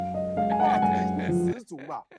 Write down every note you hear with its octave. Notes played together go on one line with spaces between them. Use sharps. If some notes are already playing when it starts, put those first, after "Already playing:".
Already playing: F#2 F5
D#5
G#3 F5
G#5
F#5
F#2 G#5
F3